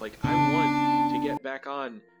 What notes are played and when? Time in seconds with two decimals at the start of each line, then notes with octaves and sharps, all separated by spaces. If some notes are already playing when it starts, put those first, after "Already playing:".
0.24 C#3 B3 D4 A5